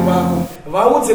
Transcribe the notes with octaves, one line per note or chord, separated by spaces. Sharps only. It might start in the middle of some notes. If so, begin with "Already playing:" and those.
Already playing: F2 C#3 F3 A3